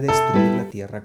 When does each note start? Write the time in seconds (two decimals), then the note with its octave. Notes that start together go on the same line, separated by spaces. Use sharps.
0.08 C3 A4
0.33 G3 B3 E4 B4